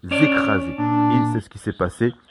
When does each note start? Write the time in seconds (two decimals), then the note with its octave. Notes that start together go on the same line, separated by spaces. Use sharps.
0.11 C#4 C#5 D5
0.78 A#2 D4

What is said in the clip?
écraser. Et c'est ce qui s'est passé